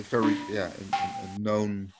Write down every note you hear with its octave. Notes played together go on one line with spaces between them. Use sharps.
D4
G5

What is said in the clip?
very yeah a, known